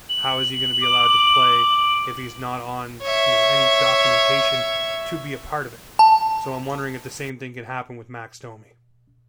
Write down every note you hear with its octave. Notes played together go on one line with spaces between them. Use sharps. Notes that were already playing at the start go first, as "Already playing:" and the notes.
F#7
D6
C#5 E5
A5